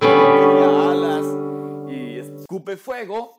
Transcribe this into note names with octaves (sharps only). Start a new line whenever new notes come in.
D3 G3 B3 C#4